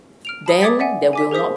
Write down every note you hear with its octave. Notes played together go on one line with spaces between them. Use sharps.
F6 D7 F7
A5 B5 D#6
D6 D#6 G#6 A6 B6
D5 E5 F#5 G#5
G#5 D6 B6
G#4 A#4 C5 D#6 B6